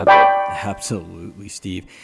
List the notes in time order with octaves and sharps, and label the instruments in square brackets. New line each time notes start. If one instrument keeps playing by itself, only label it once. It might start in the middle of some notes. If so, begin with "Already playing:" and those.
[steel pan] D5 G5 B5 C#6